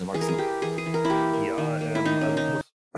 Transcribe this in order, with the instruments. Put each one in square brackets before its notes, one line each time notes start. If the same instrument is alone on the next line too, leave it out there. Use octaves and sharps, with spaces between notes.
[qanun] E3 G#4
A#4
G#4
E3 G4
E3 G#4
G#4
E3
A#4
E4
A#3 G4
A#3
D#3
A#3
E4
D#3 D#4
C#4
A#3
D#4